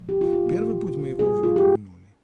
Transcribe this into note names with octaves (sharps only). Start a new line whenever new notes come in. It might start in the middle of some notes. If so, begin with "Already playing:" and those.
Already playing: A#2 F3 G#3
G4
F4
F4
A#2 G3 A#3
C#3 G3 A#3 G#4
F4
G4